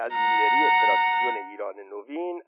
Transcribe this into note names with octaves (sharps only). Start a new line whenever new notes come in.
F#5 A#5